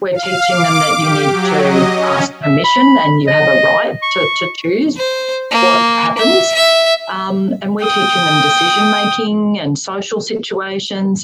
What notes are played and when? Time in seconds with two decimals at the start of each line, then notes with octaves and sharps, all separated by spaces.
0.14 F5
0.48 D6
0.99 G4
1.30 F#3
1.61 D#5
1.95 C#4
2.42 E5
2.64 B5
3.27 D#5
4.02 C#6
4.97 C5
5.51 A#3
6.18 E5
6.55 E5
7.83 G5 D#6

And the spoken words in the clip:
We're teaching them that you need to ask permission and you have a right to, to choose what happens. Um, and we're teaching them decision making and social situations.